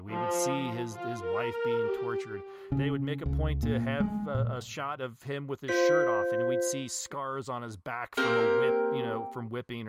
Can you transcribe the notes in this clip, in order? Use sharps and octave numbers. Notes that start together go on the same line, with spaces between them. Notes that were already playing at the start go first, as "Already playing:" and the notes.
F3
F4
A#4
G4
C#3
C#2
A#2
G#3
A#2
F4 C5 B6
A#3 C4 G4 A#4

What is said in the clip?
We would see his his wife being tortured. They would make a point to have a, a shot of him with his shirt off, and we'd see scars on his back from a whip, you know, from whipping